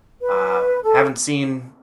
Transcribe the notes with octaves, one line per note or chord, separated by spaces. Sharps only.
B4
A4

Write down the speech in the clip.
Uh, haven't seen